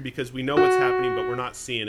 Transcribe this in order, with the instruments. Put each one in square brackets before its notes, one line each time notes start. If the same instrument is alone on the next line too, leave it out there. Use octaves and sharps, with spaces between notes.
[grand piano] F#4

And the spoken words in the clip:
because we know what's happening, but we're not seeing